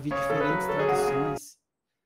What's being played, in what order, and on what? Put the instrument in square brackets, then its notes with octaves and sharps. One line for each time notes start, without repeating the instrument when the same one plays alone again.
[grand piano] C#3 [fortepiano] C#5
[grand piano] C#3 [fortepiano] A4
[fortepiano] B4
[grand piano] F#3
[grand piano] C#4 [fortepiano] A4
[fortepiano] G#4
[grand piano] C#3 [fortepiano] F#4
[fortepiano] G#4
[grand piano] C#3